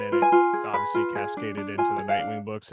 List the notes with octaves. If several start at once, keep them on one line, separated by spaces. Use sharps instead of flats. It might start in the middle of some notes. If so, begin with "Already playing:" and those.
Already playing: B4
F4
G#5
F4
G#4
B4
F4
G#4
D4
D4
F4 G#5
G#4
F5
D4